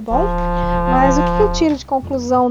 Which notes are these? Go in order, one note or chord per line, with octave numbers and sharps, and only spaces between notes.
D1 F3